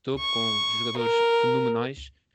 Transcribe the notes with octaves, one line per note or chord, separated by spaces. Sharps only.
C#6
A#4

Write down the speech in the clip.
topo, com jogadores fenomenais,